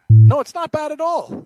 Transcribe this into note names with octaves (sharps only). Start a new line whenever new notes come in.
A2